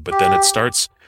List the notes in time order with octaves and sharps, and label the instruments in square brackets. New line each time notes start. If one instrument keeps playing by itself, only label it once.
[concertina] G4